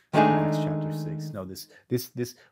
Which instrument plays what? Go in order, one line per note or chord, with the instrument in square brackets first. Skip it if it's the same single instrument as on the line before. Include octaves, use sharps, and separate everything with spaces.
[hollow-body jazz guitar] D#3 G#3 A3 D4 D#4 G#4